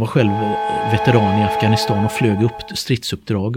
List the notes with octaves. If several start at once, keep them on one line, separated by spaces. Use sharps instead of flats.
A3 G#5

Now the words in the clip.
var själv veteran i Afghanistan och flög upp stridsuppdrag